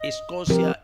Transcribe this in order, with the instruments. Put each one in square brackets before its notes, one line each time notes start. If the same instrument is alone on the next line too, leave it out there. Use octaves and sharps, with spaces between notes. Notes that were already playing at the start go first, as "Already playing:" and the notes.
Already playing: [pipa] D#5
[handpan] F3 C4 G4 A#4